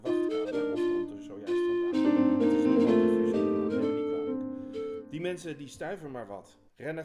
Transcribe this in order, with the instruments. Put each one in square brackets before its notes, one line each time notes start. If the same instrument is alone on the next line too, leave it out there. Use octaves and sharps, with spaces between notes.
[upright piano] D#4 [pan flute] F4
[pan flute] A4
C5
[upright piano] D4 [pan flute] A#4
[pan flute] F4
F4
[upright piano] C4 [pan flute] D#4
[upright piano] D4
C4
[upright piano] A#3 [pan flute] D#4
[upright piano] C4
[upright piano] A#3 [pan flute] D#4
[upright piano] A3 [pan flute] F4
[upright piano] D#4 [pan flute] G4
[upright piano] C4 [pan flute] A#4
[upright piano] D4 [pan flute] A4
[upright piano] C4
[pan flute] A4